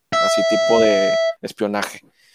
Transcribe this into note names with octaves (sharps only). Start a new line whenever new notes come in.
E5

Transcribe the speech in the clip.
así tipo de espionaje.